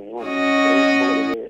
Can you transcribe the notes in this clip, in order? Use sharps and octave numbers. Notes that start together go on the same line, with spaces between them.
C#4 F#4 D#5